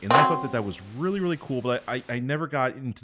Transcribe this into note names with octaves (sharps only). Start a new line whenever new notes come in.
F#3 C4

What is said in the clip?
And I thought that that was really, really cool, but I, I never got into